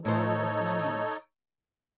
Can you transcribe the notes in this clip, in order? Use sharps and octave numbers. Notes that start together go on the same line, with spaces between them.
A2 D#4 A4 C5 C#5